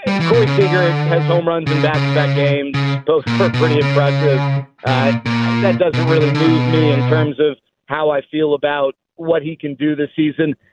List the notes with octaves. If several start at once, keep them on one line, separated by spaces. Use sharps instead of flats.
G3
E3
B2
C#3
D3
C#3
C#3
C#3
A#2
B2
C#3
B2
A#2
A#2
B2
C#3
C#3
D3
B2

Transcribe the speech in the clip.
Corey Seager has home runs in back-to-back games. Both were pretty impressive uh, that doesn't really move me in terms of how I feel about what he can do this season.